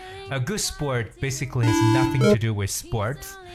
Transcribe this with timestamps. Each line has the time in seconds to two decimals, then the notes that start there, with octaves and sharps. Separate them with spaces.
1.63 D4 E4
2.21 G#3 A4 A#4